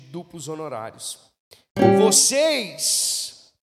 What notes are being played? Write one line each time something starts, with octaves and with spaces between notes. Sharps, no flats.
G3 C#4 G4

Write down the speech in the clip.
duplos honorários. Vocês